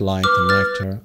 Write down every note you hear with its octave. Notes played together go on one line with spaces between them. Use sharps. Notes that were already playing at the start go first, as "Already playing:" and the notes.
B4 D6 F6
B4 F6 A6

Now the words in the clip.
light and nectar